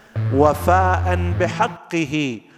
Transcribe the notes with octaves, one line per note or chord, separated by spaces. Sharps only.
A2
F2
E2
F2
G#2
A2
E3
F3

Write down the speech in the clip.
وفاء بحقه